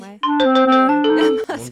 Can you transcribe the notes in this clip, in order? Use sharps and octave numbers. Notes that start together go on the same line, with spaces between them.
D4 C6
C5
C4
C5
C4
C5
D4 A5
A4
D#4
A4